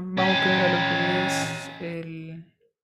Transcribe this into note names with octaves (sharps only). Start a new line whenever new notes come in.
C#4 G4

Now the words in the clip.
Vamos primero a lo que es el,